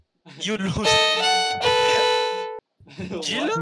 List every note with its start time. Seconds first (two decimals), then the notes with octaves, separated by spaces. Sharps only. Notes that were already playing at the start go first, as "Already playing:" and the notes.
0.83 A4 D#5
1.22 F#5
1.63 A4 B4